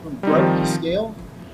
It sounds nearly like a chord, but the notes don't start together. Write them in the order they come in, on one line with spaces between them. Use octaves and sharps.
G3 D#4 C4 D#3 F3